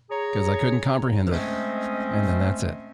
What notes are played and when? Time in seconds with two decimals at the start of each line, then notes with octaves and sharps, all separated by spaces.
0.10 G#4 C#5 A#5
1.31 G#3 A3 C4 C#4 C5 D#5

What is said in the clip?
because I couldn't comprehend it. And then that's it.